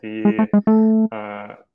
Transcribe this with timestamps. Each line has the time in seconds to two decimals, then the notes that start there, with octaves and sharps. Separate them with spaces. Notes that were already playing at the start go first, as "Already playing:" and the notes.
0.25 G#3
0.39 A3
0.53 G#3
0.67 A3